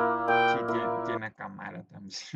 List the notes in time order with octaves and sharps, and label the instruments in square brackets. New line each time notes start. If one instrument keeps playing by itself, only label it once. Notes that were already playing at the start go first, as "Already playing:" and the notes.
Already playing: [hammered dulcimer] A#2 A#3 E4
[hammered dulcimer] A#2 [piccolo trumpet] G5
[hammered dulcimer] A#3 E4